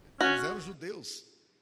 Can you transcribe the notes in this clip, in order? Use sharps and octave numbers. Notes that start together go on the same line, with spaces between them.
C#4 F#4